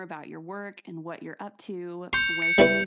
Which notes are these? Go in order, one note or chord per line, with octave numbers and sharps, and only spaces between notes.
C6 G6 C#7 F7
C#7
G3 E4 B4